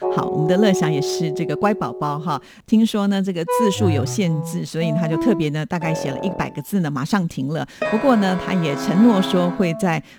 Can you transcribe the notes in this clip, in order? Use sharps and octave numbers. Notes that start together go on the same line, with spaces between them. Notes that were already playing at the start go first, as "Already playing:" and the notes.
F#3 G#3
B4
G#2
B2
E3
A3
E4
F1 C#5 A5
C#3 E3 D#5
C4
A3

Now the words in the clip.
好，我们的乐享也是这个乖宝宝哈。听说呢，这个字数有限制，所以他就特别呢，大概写了一百个字呢，马上停了。不过呢，他也承诺。说会再。